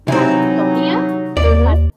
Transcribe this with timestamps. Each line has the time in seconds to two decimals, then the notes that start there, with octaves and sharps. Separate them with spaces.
0.08 C3 E3 F#3 C4 D#4
1.37 D#2 D5